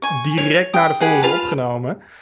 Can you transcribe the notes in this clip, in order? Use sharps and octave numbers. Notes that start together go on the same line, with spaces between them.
G#5 C#6
C#5
G5 D#6
G4 G#4 B4 F#5
F4 B4 F5 A5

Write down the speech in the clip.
direct naar de vorige opgenomen.